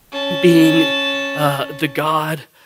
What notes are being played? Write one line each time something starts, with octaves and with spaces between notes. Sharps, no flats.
C#4 A5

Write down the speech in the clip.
being uh, the God